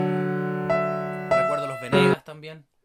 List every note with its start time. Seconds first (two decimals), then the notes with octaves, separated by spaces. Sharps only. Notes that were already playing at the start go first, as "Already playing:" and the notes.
Already playing: D3 F#3
0.70 E5
1.31 E5
1.93 C#3 F#3